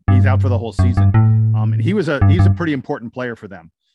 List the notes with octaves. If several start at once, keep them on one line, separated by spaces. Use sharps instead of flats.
G2
F#2
G2
A2
G2
G2